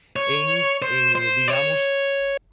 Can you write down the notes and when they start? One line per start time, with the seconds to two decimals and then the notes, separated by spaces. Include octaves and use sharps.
0.16 C#5
0.82 C5
1.15 C5
1.48 C#5